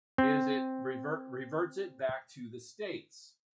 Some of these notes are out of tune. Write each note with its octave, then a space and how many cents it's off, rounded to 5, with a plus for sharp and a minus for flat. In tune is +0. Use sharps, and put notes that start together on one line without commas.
C4 +0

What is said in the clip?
is it revert, reverts it back to the states